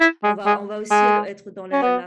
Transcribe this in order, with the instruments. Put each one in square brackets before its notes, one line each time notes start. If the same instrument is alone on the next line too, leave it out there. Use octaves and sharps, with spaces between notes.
[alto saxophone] E4
G#3
G#3
G#3
C#4
B3